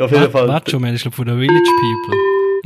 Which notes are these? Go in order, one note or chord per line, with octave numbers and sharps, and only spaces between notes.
F4
B5
G4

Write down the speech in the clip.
Auf jeden Ma Fall. Macho Man ist glaub ich, von den Village People.